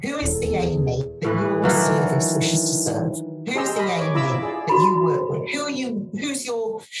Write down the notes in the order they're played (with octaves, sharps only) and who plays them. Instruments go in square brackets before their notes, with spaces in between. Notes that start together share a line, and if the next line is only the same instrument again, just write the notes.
[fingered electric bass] D#1 [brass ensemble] E2 [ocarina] A4
[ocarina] G#4
[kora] A2 E3 B4
D#3 E3 F#3 D4
[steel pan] G4 G#4 D#5 A#5 C6 E6
A#4 D#5 B5
C#5 D6
E4 F4 A#5 B5 D6 E6
G#4 D5
[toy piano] F#4 B5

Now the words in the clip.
Who is the Amy that your service wishes to serve? Who's the Amy that you work with? Who are you? Who's your?